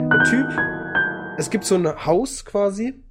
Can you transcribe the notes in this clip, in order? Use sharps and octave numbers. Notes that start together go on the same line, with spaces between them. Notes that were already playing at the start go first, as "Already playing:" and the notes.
Already playing: D#3 B3 D#4
F#6
G6
G#6
G6